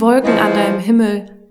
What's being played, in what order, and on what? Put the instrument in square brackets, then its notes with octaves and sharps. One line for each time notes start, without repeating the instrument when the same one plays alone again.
[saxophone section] E3 F3 G#3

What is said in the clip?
Wolken an deinem Himmel,